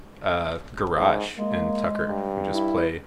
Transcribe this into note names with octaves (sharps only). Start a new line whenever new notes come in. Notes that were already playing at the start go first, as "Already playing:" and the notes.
G#2
G#3 A#3
G2
E4